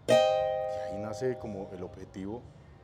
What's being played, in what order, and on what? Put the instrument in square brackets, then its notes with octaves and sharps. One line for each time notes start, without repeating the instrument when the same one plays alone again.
[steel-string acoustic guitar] C5 D#5 G5